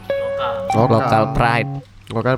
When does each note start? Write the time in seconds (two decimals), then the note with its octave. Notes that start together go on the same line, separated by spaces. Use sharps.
0.10 C#5
0.70 C#3 G5